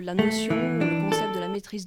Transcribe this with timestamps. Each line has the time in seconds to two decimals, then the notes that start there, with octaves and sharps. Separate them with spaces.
0.19 A3
0.50 E3
0.81 D4
1.12 A4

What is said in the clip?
la notion, le concept de la maîtrise